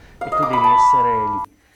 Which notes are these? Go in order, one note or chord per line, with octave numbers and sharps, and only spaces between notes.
F5
D#5
D6
B5
A5